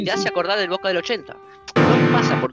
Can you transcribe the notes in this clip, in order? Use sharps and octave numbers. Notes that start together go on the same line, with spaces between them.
G4
A#2 D3 D#3 F3 B3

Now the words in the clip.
Te sí. hace acordar del Boca del 80. No pasa por